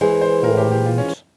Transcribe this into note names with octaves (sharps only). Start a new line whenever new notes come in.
E3 G#3 E4 G#4 C5
C5
A#4
G4
G4
F4
C#4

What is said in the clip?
Und